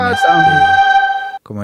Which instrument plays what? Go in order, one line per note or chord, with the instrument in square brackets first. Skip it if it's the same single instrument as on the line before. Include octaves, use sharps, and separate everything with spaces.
[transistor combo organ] G5